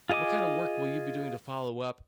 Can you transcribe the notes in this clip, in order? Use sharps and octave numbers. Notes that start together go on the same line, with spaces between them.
F4 G#4 D#5 G#5 D6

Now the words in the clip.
What kind of work will you be doing to follow up?